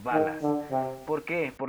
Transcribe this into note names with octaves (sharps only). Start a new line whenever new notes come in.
D#3
D3
C3